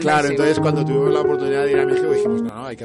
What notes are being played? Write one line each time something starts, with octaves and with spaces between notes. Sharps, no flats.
G#3
D#4
D#3
D#3
G#3
F#4
F#4
G#3
G#3
F#4
F#4
G#3
A#3